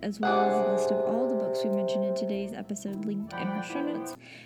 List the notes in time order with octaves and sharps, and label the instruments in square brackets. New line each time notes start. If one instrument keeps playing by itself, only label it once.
[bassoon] C3 [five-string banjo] D4 G#4 F#5
[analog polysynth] D#3 E4
[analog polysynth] F3 F#5 [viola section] D5 G5 B5
[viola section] B3 [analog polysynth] E4 C5 G5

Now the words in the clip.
as well as a list of all the books we mentioned in today's episode linked in our show notes.